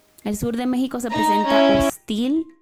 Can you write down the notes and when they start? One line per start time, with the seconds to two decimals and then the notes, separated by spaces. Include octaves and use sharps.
1.10 D#4 A#5
1.46 C#4 E4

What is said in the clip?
El sur de México se presenta hostil